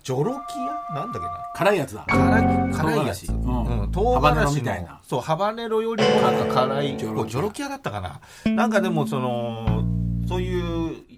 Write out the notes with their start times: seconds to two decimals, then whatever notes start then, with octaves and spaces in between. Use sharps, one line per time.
0.24 F5 D6
2.09 F#1 C4 G4 F#5 C#6 C#7
3.29 A1
5.98 D2 A2 D3 F3 B4 C6
8.46 A3
9.67 A#1